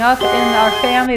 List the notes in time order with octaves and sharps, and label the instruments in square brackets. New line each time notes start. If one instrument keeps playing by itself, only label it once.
[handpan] G4 D#5 F#5 [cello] G#4 [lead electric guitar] C6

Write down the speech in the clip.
up in our family,